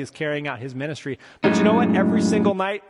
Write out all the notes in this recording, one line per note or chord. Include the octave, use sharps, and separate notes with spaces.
F#2 A2 G#3 D#4